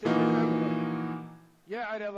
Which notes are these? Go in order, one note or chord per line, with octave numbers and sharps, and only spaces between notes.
A#2 E3 F3 A#3 D#4 F#4